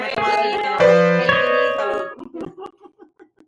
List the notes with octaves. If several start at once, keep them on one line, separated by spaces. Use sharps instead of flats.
G#4
F3 B4 C5 D5
C#5 D#5